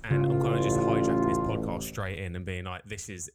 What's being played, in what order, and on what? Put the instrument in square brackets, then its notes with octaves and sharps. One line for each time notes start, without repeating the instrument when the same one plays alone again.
[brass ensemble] A1 [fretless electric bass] C#3 [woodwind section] F4